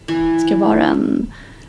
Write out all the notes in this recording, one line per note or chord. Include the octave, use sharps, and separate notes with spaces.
E3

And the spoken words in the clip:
ska vara en